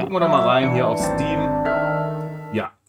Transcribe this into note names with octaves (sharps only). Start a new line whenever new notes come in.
F#3 E5
E3 D4 C#7
G#1 C4 A6
D#3 A4 E5 F6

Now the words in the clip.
Gucken wir doch mal rein hier auf Steam. Ja,